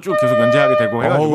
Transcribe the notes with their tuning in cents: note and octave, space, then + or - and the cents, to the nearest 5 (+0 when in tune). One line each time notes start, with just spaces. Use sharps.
D#5 -45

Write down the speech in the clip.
쭉 계속 연재하게 되고 해가지고